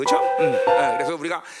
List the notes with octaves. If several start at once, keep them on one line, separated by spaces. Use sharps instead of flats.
B4 G5 B5
C5
B4
C5
B4 F5 A5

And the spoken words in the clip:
그죠? 음, 어, 그래서 우리가